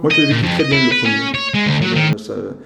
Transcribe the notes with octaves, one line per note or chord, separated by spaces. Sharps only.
D#5
A#2
F2
D#5
E4
B4
C#4
C#5
G#3
D2
F#3
D#3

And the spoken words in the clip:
Moi, je l'ai vécu très bien le premier. Ça me, ça-